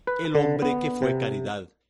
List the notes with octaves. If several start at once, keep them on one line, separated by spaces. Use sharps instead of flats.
B4
D3
B3
C3